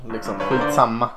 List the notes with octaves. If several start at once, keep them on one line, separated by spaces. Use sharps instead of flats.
G1
G2
D#2 B4 C#5
A#4 C5
D3
C5 D5